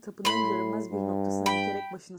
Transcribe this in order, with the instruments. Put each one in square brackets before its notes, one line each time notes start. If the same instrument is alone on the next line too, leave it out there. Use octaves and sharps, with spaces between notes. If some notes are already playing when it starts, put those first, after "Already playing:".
[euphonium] A2 [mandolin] B5 C6
[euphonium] G2
[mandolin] G5 B5